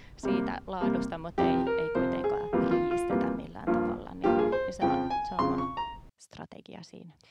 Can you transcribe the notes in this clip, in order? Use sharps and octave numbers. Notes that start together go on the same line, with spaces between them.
C3 G3 A#3
C3 G3 A#3
F2 C3 F3 G4
A#4
F2 C3 F3 C5
G#4
F2 E3 G3 A#3 F4
F4
F4
F2 E3 G3 A#3 F4
G2 F3 A#3 F4
G2 F3 A#3 F4 G4
G#4
C5
F2 C#3 F3 G5
G#5
F2 C#3 F3 C6
C#6
A#5